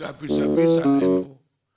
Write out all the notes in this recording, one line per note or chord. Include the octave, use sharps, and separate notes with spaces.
D2
E3
C#3
F#2